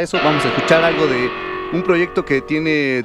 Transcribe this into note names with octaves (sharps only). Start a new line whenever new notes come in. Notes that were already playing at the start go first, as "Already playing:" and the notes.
F#4 G#4 A#4 D5 E5 F5